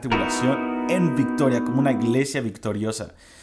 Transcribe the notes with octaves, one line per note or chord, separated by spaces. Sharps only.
B3 D#4 E4 F#4 A#4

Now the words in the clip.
tribulación en victoria, como una iglesia victoriosa.